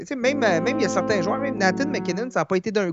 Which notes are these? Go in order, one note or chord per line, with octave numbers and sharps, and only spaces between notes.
A1 C4
F#3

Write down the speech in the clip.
même, même il y a certains joueurs, même Nathan McKinnon, ça n'a pas été d'un